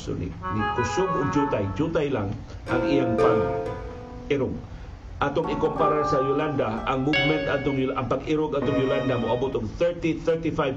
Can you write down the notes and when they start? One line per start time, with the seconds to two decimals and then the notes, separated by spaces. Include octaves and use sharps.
0.43 F#3
0.58 G#4
0.77 B4
0.88 G#4
1.05 C#5
1.20 F#3
1.34 A4
2.66 C3 F3 E4
3.18 C3 F3 D#4 A4
3.66 B3
5.44 F#3 A3 C#4
5.73 G4 D5 G#5
6.77 E5
7.13 C#5 F#5
8.62 B2 D#5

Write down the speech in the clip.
So ni, ni kusog og jutay, jutay lang ang iyang pag irog. Atong ikumpara sa Yolanda, ang movement atong ang pag-irog atong Yolanda moabot og 30 35